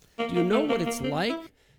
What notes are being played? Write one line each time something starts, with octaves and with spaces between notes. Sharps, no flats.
A#3
A#3
A3
A#3
A#3
C4
E4